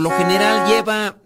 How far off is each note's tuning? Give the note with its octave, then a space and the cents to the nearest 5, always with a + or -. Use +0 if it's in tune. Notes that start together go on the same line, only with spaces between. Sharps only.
C#4 +0 F#4 +0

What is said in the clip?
lo general lleva